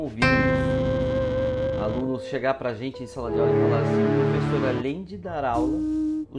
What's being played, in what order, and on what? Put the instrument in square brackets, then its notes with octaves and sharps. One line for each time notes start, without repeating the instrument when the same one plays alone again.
[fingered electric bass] G#1 D#2 B2 [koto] C4 [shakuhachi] C5
[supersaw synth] A2 D3 [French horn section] E4 G#4
[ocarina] D#4